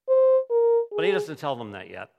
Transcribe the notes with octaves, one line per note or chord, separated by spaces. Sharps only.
C5
A#4
G#4